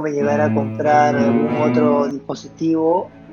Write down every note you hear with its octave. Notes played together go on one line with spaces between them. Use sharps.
A2
B2
A#2
B2